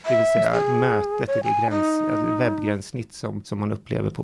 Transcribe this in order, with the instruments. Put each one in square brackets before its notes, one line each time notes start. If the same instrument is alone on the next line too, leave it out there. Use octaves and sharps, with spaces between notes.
[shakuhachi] E5
G#4
C#5
G#5
D#4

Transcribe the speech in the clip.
Det vill säga möte sättet i det gräns, alltså webbgränssnitt som, som man upplever på